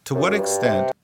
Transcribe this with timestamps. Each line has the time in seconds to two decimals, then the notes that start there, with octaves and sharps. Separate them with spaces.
0.15 F#2
0.39 G2
0.63 C3